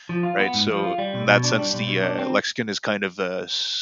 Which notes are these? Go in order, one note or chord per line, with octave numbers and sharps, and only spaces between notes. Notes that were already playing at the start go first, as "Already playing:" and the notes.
F3
F4
B3
G#2
F3
F4
G3
B1
B2
D4
G3
B1
B2
D4
C4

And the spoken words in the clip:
right? So in that sense, the uh, lexicon is kind of a,